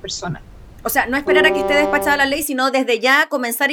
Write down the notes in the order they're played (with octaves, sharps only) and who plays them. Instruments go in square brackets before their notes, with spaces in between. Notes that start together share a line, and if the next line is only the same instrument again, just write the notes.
[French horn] G3 [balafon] F#4